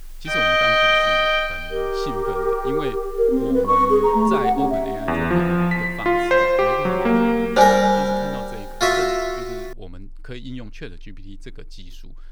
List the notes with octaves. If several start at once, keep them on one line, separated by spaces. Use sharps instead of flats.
D#5 G5
G4 A#4
A#4
C4
B4
C#6
G#4
A#5
A3
G4
F#5
C#4
E5
E2
F3
B6
F4
C5
G4
F#3
A#3
G3 A#4 C5 G#5
F4 F#4 E5